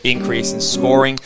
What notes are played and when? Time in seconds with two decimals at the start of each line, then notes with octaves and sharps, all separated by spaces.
0.14 D#3 G3 A#3 C#4
0.70 B2 G3 C#4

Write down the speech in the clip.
increase in scoring.